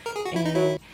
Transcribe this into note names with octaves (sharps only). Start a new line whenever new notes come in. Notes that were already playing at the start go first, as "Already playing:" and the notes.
A#4
G#4
F#4
E4
D#4
F#3 E4